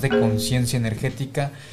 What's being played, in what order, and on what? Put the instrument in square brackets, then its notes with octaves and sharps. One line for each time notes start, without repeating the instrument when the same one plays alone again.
[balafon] A#3 G#4 C5